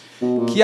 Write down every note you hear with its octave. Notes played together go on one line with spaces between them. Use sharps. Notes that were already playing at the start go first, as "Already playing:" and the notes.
B2
A#2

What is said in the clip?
Que